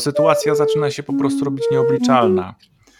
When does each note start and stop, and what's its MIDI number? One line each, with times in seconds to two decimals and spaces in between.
0.15 0.42 74
0.43 0.89 69
1.09 1.57 61
1.59 1.97 70
1.99 2.14 59
2.21 2.38 66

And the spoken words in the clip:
sytuacja zaczyna się po prostu robić nieobliczalna.